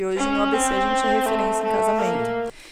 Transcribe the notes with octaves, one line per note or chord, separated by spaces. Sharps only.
C#4
C4
A3
A3
A#3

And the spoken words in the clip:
E hoje no ABC a gente é referência em casamento. Sim.